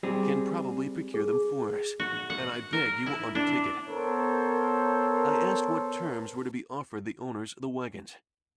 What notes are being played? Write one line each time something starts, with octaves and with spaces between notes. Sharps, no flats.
G3 C4 G#4
G#4
F#4
F#5
A#4
E4
D4
B3 A4 A#4 C5 C#5